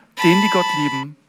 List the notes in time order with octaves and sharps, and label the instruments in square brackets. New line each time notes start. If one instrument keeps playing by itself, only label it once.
[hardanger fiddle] A5 B5